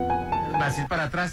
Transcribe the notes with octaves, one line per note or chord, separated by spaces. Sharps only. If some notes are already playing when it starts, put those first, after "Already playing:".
Already playing: F2 F3 B3 F#5
G#5
A5
G#5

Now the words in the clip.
Vas a ir para atrás.